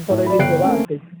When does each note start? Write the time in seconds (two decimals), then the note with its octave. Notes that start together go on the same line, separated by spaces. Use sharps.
0.10 A2
0.26 D5 B5
0.39 G1 G5 F#6 C7 D7
0.63 A3 A#3 C4 C#4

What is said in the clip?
por el licobate.